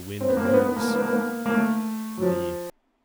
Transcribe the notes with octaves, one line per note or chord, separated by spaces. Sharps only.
C4
B3
A#3
C4
B3
B3
A#3
A#3
B3
A#3
B3
A#3
A#3
A3
F#3
F3